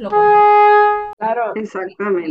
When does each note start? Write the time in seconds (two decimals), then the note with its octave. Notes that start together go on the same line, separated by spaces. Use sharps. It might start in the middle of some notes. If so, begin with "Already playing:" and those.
0.13 G#4